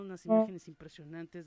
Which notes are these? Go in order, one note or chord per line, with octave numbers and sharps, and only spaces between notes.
A3